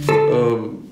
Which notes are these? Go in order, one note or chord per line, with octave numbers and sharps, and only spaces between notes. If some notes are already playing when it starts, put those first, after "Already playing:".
Already playing: D3
A4